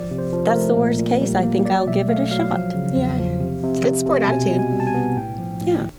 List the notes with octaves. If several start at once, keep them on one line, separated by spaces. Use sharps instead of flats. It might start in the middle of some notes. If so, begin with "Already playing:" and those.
Already playing: F3 D5
C3
C5
F3
A#4
A3
A#2
A#2
G3
A#3
F#3 D5
B2 E5
A3 F5
F#3 F5
F3
C#3
E2
F3
C3
C3
C3
C3
A5
B2 G#5
B2
G#5
G3
A5
G#5
B3
A2 G5
F3
A2